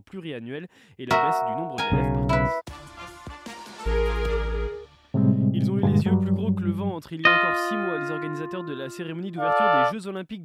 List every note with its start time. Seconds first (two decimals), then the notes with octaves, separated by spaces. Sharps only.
1.11 F#4 A#4 E5
1.78 A#4 G#5
1.92 B1 C#3
2.29 E4 B4
3.86 A1 G#4 A#4
5.14 A2 C3 G3 G#3 C4
5.83 G2 A#2 D3 G#3
6.06 G2 F#3 G3
7.25 F4 D#5
9.39 A4 D5 F5